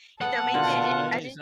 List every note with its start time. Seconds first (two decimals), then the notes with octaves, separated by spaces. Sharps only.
0.21 B3 A4 F#5 A5
0.54 B2 D3 D#3 F4